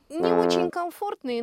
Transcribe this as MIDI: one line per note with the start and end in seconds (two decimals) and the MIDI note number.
0.21 0.64 41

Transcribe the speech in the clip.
Не очень комфортные,